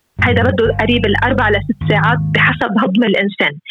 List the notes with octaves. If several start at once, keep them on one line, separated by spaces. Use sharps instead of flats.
F#2 A2 F#3 G3
G1
D#2 G#2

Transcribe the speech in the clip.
هذا بده قريب الأربع لست ساعات بحسب هضم الإنسان.